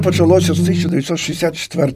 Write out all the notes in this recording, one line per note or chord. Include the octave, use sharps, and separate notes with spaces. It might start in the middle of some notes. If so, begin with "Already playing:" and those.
Already playing: G2 D#3
G2
F3
F3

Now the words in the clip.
почалося з 1964